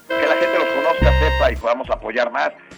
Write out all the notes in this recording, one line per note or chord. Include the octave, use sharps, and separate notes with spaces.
E4 C5
C2 A#5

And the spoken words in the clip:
que la gente los conozca, sepa y podamos apoyar más